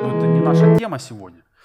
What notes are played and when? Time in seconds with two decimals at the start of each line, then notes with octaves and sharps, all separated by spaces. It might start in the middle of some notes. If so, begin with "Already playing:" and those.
Already playing: G#3 A#3
0.12 E3
0.41 E3
0.60 A3